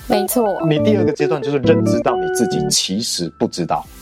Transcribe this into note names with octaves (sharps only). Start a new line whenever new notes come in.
F#4 F#5
E5
F#5
E4 E5
A2 A3 D4 D5
A4
F#4
A4
A2 F#3 A3 B3 E4 B4
D4 D5
F#4 F#5
D3 F#3 A3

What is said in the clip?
没错。你第二个阶段就是认知到你自己其实不知道，